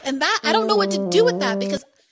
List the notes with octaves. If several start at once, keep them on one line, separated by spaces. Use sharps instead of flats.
A3
G3
F3
G3